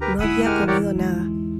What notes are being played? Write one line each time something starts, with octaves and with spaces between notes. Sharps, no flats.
G4 A#4 B4 A#5
F#5 G#5 B5 D#6 E6
G#3 G4 A#4 F#5 G#5 F6
G4 A#4 C#5 D5 F#5